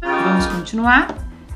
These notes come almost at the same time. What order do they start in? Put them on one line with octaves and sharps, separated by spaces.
F4 C#3 G4 D#4 A#3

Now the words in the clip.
Vamos continuar?